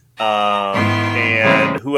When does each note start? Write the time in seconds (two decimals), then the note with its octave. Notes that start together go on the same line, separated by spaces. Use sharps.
0.17 A#5
0.72 G#2 D#3 B3 E4 G5 C6
1.41 C#3 E3 G3 G#3 A#3 C4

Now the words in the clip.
um, and who